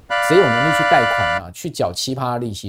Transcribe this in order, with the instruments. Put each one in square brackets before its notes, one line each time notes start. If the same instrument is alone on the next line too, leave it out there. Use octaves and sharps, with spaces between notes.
[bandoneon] D5 F5 B5 F#6